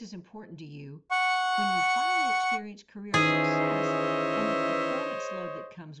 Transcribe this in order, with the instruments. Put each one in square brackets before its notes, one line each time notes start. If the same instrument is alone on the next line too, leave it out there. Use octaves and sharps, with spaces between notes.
[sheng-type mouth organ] F#5 C#6
[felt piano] D#3 [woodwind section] E3 C#4 E5 [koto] G#4 [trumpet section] C5 C#5 D#5